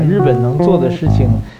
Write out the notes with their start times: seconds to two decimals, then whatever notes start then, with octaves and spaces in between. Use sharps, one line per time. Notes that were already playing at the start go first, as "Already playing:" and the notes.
0.19 F#4
0.59 F3
1.07 G#1